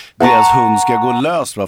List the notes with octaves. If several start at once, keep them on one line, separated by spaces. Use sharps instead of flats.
F#5 A5 A#5 C#6